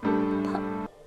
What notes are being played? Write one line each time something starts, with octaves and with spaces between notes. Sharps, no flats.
A2 G3 D4 A4